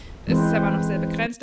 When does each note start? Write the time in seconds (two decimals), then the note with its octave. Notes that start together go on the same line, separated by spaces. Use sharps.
0.27 E3 G#3 C4 B4 C5